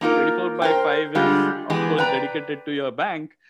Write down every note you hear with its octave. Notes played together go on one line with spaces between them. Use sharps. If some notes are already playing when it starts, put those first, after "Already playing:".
A#3 D#4 F4 A#4
A#4 C5 G5
D3 G3 G#3 F4 G4
E3 G#3 B3 G4 G#4
B4 D5 G5 A#5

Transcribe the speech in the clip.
24 by 5 is of course dedicated to your bank